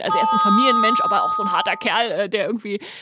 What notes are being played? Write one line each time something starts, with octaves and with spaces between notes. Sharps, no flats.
A5 D#6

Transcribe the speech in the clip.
Also er ist ein Familienmensch, aber auch so ein harter Kerl, äh, der irgendwie